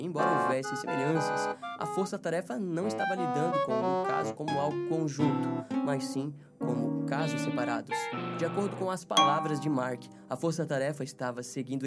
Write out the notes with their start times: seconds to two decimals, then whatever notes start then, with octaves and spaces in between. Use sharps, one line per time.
0.18 A3 C#4 F4 F#4 C5 D5
0.64 G#4 F#6
0.87 B4 F5 A5
1.15 G#3 D4 G#4 B4 G5 F#6
1.63 F5 D6
1.80 G#4
2.81 A2
2.99 G5
3.16 B3
3.52 C#5
3.69 A3
3.81 F#3
4.04 G4
4.21 A2
4.48 F#2 G#5
4.71 F4
5.19 B2 E3 C4 D4
5.71 C4 C#4
6.61 D#3 A#3 C#4
7.19 D4
7.91 A#4 G#5 A5 C7
8.13 B2 F3 E6
9.17 G3 D#4 G5 C#6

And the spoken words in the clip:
embora houvesse semelhanças, a força-tarefa não estava lidando com o caso como algo conjunto, mas sim como casos separados. De acordo com as palavras de Mark, a força-tarefa estava seguindo